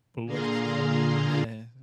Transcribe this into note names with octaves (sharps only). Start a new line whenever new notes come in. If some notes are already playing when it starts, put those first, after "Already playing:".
A#2 D3 G#4 F5 A#5 C6